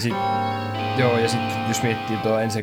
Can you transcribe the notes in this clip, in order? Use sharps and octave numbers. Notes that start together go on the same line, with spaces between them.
G#2 D3 G3 A#3 C4 C#5
E4 G#4